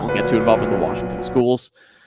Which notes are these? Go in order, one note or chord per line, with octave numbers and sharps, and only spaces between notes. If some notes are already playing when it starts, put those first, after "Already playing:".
Already playing: D2
A#2 B4
F#3
A#2
B1
F#3
A#2
F#3
F#3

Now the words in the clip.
we'll get to involving the Washington schools.